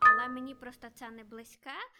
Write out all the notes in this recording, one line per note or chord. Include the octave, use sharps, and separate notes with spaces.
D#6 A6